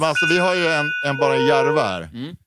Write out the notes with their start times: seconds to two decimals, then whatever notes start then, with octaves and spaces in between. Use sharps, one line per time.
0.15 F#6 D#7 F7
1.19 A#4